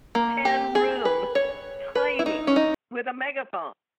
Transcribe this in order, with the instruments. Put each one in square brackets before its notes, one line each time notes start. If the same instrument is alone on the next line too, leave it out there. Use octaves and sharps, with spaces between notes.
[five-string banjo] A#3
G4
G#4
B4
C#5
B4
E4
D#4
C#4
D#4